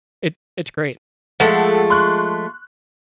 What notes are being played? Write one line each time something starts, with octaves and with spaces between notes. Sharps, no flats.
F3 G#3 A3 A4 F#5
C6 C#6 F#6